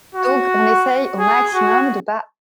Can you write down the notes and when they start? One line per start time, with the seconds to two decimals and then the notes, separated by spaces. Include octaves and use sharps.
0.15 F#4
1.19 G#4
1.54 F#4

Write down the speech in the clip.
Donc, on essaye au maximum de pas